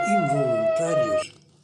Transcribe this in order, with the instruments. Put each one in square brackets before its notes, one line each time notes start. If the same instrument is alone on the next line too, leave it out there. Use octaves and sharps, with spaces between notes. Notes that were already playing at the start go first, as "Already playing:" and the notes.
Already playing: [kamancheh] F5
E5
D#5